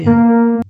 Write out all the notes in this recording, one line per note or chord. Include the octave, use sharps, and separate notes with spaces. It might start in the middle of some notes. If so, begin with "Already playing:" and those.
A#3